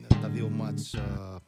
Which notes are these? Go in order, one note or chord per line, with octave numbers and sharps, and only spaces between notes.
A2 D3 G3 G#3
C2 A2